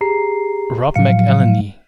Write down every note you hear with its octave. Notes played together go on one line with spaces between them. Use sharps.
G4 G#4 A#5 C7
A2 F3 F#3 F5 C#7